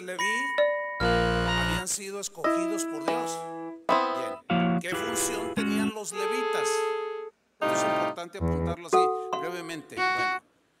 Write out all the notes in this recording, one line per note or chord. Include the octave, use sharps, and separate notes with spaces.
B5 A#6 C#7
D5
A#1 F3 A#3 F6 F#6
A#5
E4 D#5 E6
E3
B3 C4 E4 E5 B5 D#6
F3 A#3 E4 F#4 C#5 F5
E4 F4 G4 G#4 B4
G#3 C#4 F#4
G#4 A4
A2 C3 G3 D#4 F4 G4
E2
F#4 A4 F#5
F5 C6
F#4